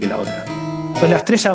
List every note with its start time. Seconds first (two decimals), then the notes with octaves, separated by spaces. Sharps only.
0.02 F3 A3 A#3
0.23 F3 C#5 E5
0.46 D#3 E4
0.95 G#4 B4 D5 D#5 F#5 A#5